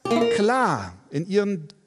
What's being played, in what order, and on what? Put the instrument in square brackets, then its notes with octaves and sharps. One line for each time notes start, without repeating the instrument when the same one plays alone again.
[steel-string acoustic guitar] G4
A#3
E4
A#4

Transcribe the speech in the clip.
klar in ihren